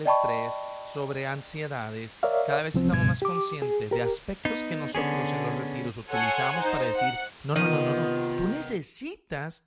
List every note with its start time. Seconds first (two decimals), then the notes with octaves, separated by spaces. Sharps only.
0.05 D5 D#5 G5 A5 B5 C#6
2.23 A#4 C#5 D5 E5 F5
2.74 C2 F3 C4
2.92 C#2 G2 B2 G#6
3.22 G4 D6
3.62 G#4
3.91 G4 A#4
4.45 B3 D#4
4.95 D3 B3 C#4 G#4
6.10 A4 C#5 F#5 G#5 C6
6.57 D#4 C5
6.96 F#5
7.56 C3 D#3 B3 F4 D#5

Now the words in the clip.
estrés, sobre ansiedades. Cada vez estamos más conscientes de aspectos que nosotros en los retiros utilizamos para decir, no, no, no, no, no, tú necesitas